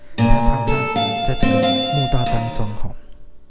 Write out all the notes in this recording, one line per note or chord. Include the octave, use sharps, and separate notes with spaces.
A#2
A4
F5
C4
F5
D#2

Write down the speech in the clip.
她她她在这个墓道当中哈，